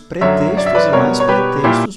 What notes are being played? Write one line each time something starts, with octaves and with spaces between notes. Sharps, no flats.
F#2 D3 F#3 C#5 E5
D5
E5
B4 D5
B2 G3 B3 A#4 C#5
C#5
G4 B4
A#2 A#3 E4 G4